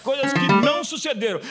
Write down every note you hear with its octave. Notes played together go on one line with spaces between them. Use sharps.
C#4
F3
G3
D5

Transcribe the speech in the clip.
coisas que não sucederam.